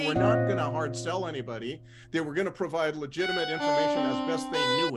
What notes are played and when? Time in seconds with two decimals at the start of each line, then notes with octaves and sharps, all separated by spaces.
0.16 A#2 C4 F4 C#5 D#5 F#5
3.19 F#5
3.59 D4
3.94 C4
4.53 B4